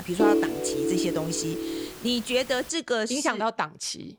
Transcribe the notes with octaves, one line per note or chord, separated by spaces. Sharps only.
D4 E4 F#4 A4 B4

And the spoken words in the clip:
比如说他档期这些东西，你觉得这个影响到档期？